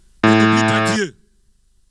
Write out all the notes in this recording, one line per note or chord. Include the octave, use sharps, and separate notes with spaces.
A2